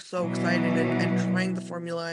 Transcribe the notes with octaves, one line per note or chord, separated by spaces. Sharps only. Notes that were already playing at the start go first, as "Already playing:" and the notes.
B2 E3 F#3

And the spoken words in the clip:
so excited and and trying the formula